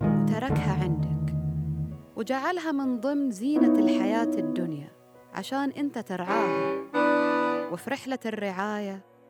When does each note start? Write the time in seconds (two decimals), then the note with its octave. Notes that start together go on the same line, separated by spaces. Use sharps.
0.01 A#2 D#3 G#3
0.49 E2 D3 D#3 A3
3.55 B3 D#4 E4 C#5
6.27 E3 G3 C#4
6.93 E3 B3 D4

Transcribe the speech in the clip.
وتركها عندك وجعلها من ضمن زينة الحياة الدنيا عشان أنت ترعاها. وفي رحلة الرعاية